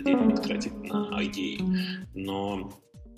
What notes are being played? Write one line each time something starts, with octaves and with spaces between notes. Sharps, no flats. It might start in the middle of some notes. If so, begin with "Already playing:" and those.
C#4
B3
A3
G#3
G#3
F#3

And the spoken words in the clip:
денег тратить на идеи. Но